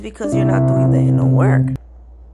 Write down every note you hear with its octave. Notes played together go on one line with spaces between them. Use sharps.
D4
C3 E4
C3
C3